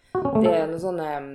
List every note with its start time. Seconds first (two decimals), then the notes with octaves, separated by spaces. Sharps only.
0.15 F#4
0.25 C#4
0.35 A3
0.46 A4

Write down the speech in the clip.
Det er noen sånne,